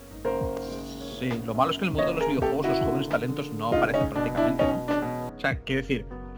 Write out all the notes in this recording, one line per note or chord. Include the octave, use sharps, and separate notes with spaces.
F#1 A#4 C5
F#1
F#1
F#2
F#1 C#5 D#5
G#4 A#4
F#1 G4 A4
E4 F#4
D3
D3
C#2 D#4 F4
C#4 D#4
B2 D4
D4 E4
B2 C#4 D#4
D4
B2